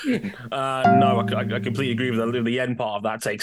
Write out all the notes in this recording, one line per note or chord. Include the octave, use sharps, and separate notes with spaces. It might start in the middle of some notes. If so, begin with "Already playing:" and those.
A2 G3 F5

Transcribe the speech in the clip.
uh, no, I, I, completely agree with the, the end part of that take.